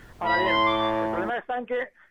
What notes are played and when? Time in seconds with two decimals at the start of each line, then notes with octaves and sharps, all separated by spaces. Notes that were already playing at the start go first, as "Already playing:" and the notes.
0.24 A2 B5
0.45 C6
0.66 D6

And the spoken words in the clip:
Ahora bien, el problema está en que